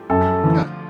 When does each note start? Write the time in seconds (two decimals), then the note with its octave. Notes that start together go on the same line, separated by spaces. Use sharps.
0.10 F#2 A4
0.44 E3